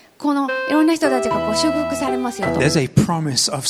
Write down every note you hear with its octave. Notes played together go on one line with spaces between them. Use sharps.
C5
G4 E5
E2 B5
G4
E2 E5 B6